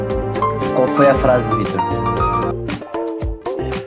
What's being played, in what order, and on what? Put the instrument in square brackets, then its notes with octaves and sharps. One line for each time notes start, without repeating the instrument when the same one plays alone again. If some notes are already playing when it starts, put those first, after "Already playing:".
Already playing: [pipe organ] G#2 G3 C4
[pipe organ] D3 G#3 C4 G4 [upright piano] C6
[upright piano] D#6
[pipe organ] G2 F3 A#3 [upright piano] D6
[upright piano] A#5
D6
D#6
D6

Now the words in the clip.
Qual foi a frase, Vitor?